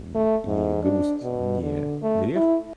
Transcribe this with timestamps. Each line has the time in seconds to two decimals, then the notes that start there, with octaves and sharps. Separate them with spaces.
0.15 A3
0.47 G#2
0.83 D4
1.23 B2
1.63 D3
2.02 A3
2.36 E4